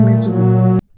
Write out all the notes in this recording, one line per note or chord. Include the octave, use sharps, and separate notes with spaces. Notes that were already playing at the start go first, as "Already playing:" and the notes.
Already playing: A#2 A3
F#3